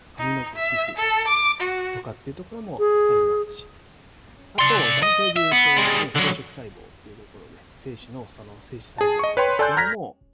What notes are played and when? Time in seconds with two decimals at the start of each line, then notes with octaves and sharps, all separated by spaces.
0.18 D#4
0.56 E5
0.97 A4
1.28 D6
1.61 F#4
2.79 G#4
4.59 D5 C6
5.03 D#5
5.36 E5
5.52 B3
5.77 G3 G#3
6.15 D3 F#3
8.98 G#4 A5
9.19 D#5 C#6
9.37 B4 C#5 G5 C6
9.59 A4 D5 G#5 C6 F#6 G6
9.77 A#5 F6 G#6 A#6 B6